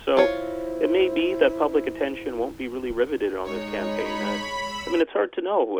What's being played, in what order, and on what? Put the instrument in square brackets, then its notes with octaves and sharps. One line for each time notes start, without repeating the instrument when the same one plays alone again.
[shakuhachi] E4 [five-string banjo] F4 C#5 [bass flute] C5
[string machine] G#3 [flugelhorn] D#4 [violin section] C#5
[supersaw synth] B5
[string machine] E6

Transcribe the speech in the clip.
So it may be that public attention won't be really riveted on this campaign. Uh, I mean, it's hard to know.